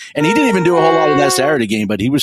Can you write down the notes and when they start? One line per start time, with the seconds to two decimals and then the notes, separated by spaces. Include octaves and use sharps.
0.18 A#4
0.74 F#4 C5